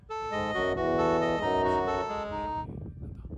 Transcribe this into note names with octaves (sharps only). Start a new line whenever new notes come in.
A4
G#2 G#3 D#5
F#2 F#3 F#4
E2 E3 F#4
A4
D#5
G#3
F#2 F#3 D#4
F#4
A4
G#3
D#4